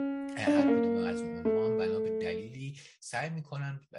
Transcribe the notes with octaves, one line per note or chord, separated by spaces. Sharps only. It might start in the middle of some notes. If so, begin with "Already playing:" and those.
Already playing: C#4
D4
C#4
A#3
A3